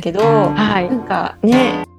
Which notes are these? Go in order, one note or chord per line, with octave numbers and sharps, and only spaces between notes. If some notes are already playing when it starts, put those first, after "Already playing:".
B2 D3
F3 G#3 B3 D4 C#5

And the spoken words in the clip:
けど、はい。なんかね、